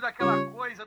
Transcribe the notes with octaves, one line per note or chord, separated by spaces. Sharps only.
C#3 G3 C#4 F4 C#5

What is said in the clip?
daquela coisa